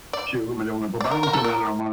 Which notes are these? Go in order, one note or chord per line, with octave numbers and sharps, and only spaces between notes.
D5
D5
A#4
A#4
A4
A#4